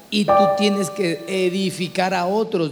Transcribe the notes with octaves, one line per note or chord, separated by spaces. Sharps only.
D5 G5 D6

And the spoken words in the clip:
y tú tienes que edificar a otros